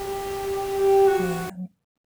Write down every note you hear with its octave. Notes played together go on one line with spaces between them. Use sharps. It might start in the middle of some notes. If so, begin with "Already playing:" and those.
Already playing: G4
G4
F#4